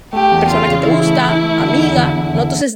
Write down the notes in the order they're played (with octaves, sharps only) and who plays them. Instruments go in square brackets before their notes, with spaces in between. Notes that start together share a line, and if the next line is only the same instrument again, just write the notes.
[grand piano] A3 [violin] G4
[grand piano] E2
[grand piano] C#3 [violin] F4
[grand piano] C#3
[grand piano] E3 [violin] E4
[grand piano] A3
E3
A3
D3
E2
D3
E2
D3